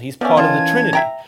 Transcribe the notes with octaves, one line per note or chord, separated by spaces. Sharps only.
F3 B3 C#4 D5 E5
D#3 E3 C#4 F4 A5 G#6
E5 G5 A#5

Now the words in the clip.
He's part of the Trinity.